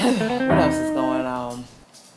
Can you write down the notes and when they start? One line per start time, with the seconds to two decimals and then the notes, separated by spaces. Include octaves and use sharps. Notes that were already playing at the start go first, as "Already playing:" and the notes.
0.21 A3
0.30 B3
0.40 C4
0.50 E2 C3 E3 D#4